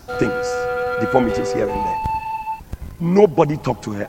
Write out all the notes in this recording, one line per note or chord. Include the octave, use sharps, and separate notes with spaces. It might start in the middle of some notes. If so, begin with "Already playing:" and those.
B3 F6
G4
A5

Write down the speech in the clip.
things, deformities here and there. Nobody talked to her.